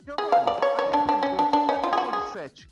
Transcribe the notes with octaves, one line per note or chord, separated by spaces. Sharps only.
G#4
F5
D5
C#5
C#5
D4
D4
C#4
D4
D4
C#4
F4
G#4
F#4
G#4